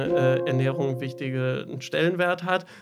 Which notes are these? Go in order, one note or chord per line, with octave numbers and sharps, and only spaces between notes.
C#4 F4 C5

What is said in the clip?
äh, Ernährung wichtigen Stellenwert hat.